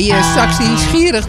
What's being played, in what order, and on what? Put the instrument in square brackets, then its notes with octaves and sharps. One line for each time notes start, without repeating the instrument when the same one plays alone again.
[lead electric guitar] E3 [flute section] G5 C#6 F#6 [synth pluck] G#5 B5 G#6
[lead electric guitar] D#3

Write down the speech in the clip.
je straks nieuwsgierig